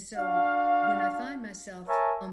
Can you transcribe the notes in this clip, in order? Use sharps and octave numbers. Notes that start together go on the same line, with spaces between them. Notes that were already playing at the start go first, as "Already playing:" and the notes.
D4 F#4 F5
A#4 C#5 E5 G#5 A5